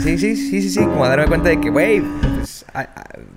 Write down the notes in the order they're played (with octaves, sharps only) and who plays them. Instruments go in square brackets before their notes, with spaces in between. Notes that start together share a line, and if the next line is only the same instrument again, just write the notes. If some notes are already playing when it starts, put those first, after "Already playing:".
Already playing: [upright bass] C#4
[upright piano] F2 C#3 F3
[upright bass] D4
C#4